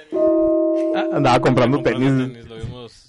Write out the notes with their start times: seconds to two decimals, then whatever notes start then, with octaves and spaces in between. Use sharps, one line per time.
0.12 E4 F#4 D#5